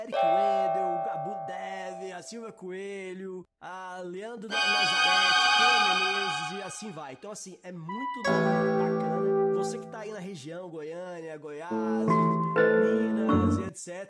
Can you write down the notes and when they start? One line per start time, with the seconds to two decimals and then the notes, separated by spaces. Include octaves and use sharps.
0.13 C#5 D5 E5 G5
4.53 F#5 G#5 C#6 D#6 F#6 G6
7.89 B5
8.25 A1 C#5
8.45 G4
11.71 A2
12.08 E3 F#4 G4
12.56 A2 A4 B4 C5 D#5 A6
13.29 F#2 A#3 D4 C#6 E6